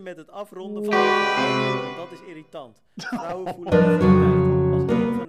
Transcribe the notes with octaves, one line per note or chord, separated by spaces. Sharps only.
G#3
F#4 G4 B4 D5 C6
C3
F3 D4 A#4 B4 D#5
F2 C#3 F#3
A#3 B3 B4